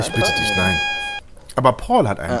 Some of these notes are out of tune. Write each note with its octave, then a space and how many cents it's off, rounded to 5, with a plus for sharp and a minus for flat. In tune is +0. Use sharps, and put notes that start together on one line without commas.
G#5 -25